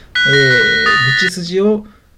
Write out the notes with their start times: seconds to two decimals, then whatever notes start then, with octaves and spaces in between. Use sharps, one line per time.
0.15 F#6 B6
0.33 A#6
0.50 F#6 B6
0.86 D#6 A6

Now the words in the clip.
えー、道筋を